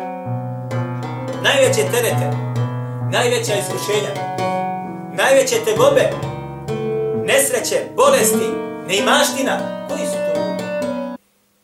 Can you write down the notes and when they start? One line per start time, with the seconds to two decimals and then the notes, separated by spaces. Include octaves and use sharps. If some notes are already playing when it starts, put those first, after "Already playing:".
Already playing: F#3 C4
0.25 B2
0.71 B2 F3
1.03 D#3
1.17 C4
1.28 F3
1.33 E3
1.63 B2 F#3
1.86 F3
2.09 B2 D3
2.32 D#3
2.55 B2 E3
3.01 B2
3.47 C#3 F#3
3.70 E3
3.93 C#3 G3
4.15 F#3
4.38 E3 F#3
4.85 E3
5.30 E3
5.53 D#3
5.76 C#2 D3
5.99 C#3
6.12 D3
6.22 C#2 D#3
6.68 C#2 A3
7.14 A2
7.60 D#4
8.06 F#3 A#3
8.19 A3
8.33 A#3
8.52 D#4
8.98 B3 C4
9.29 D4
9.44 F#3
9.59 D#4
9.89 F#3 D4
10.13 D4
10.35 F#3 D#4
10.59 D4
10.81 B3 C#4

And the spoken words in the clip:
Najveće terete, najveća iskušenja, najveće tegobe, nesreće, bolesti, neimaština. Koji su to ljudi?